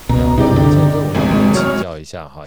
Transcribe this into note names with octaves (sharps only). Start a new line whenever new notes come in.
C#2 B2 A#5
G2 C3 D#4 G4 D5
D3
G#1 E2 C3
G#3
F#3 C#5 F6